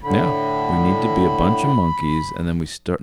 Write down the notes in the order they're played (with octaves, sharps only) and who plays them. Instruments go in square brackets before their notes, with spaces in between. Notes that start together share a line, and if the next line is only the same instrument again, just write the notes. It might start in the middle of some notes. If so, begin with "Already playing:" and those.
[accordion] A2 D3 [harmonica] B5